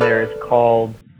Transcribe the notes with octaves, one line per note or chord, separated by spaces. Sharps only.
A4 B4 D5 F6